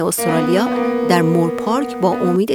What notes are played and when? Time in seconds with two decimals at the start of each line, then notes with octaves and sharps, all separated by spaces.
0.18 A#3
0.29 B3
0.66 B3
0.75 A#3
2.12 B3